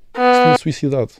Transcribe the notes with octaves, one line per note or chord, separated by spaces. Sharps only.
B3